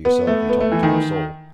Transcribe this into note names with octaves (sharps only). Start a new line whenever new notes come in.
B3
A3
B3
A3
E3
D#3